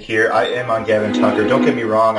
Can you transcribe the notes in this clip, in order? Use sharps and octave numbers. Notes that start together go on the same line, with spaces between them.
C4
B3 C4 D#4 F4 G#4 B4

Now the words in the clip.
here. I am on Gavin Tucker. Don't get me wrong.